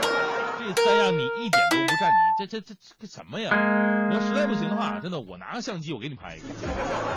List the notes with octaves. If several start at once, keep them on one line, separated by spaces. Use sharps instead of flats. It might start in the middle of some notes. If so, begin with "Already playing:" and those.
A#4
A#4
F5
E4
A5
G#3 A#3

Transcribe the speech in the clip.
这三样你一点都不占。你这这这这什么呀？你要实在不行的话，真的我拿个相机我给你拍一个。